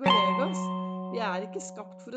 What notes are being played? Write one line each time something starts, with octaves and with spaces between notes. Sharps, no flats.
F#3 A5 C6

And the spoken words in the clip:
bevege oss. Vi er ikke skapt for